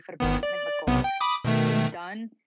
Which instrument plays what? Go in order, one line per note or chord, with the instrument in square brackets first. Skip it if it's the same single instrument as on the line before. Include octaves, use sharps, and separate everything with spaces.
[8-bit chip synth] G1 D#3 B3
D5
B1 C3 B3
G5
B5 D6 D#6
B2 D#3 A3